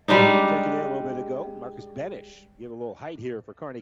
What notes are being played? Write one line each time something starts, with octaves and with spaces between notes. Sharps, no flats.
G3 G#3 D4 D#4